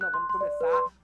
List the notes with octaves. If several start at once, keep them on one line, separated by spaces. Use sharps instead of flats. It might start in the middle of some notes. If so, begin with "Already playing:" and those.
F#6
C6
C6
D5
B4
C6